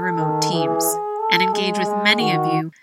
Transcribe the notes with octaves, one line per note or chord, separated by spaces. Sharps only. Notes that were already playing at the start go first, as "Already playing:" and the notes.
Already playing: A4
D#3
E3 G#4
A4
G#3 G#4
G#3
D#3 F#4